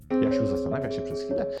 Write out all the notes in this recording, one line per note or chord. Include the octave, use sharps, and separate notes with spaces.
C4 G#4
C#5
G#4
E5
G#4
G#4
C#5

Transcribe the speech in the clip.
Jasiu zastanawia się przez chwilę,